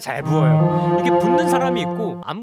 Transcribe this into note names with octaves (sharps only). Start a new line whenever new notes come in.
D#3
F3